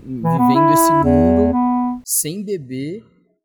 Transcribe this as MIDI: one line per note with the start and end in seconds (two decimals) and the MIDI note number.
0.23 0.37 52
0.39 0.55 59
0.55 0.99 64
1.03 1.49 40
1.52 1.95 59